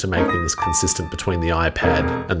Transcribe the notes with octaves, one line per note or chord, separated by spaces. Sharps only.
A3 C4 C#4 D#4 A#4
D#6 A#6
A5 D6
E1 F2 A#4